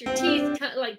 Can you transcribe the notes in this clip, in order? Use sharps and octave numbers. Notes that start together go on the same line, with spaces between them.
C4
D4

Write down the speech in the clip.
your teeth, like